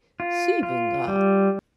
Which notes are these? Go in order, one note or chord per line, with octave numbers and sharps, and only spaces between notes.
F4
F4
G3